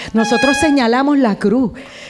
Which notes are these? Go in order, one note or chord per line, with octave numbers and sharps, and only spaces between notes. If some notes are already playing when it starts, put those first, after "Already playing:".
G#5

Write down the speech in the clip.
Nosotros señalamos la cruz.